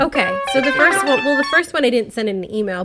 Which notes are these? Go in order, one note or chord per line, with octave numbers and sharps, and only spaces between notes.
C#5
G5
C5
F4
G4
A5
C#6